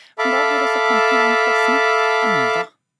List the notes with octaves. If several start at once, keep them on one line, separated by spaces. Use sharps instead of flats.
A4 E5 F5 A5 B5 D6